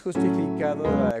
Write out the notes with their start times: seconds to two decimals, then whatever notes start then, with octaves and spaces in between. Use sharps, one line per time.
0.15 A2 F#3 A3 C#4
0.84 E2 C#3 F#3 G#3 B3